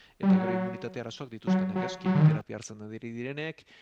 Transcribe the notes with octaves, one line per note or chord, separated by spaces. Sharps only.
G3
F#3
F#3
F#3
F#3
D3
D#3